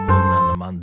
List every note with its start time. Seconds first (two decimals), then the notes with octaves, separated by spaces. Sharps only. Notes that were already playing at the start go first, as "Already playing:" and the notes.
Already playing: A4
0.08 F#2 C5